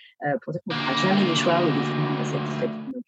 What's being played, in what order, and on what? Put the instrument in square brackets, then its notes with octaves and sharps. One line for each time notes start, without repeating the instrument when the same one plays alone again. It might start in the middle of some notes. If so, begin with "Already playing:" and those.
[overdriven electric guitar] D2 A#3